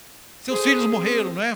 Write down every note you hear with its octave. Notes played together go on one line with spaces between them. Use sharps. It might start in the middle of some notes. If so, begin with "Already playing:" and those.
D2 G#4 A4 C5
C4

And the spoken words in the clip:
Seus filhos morreram, não é?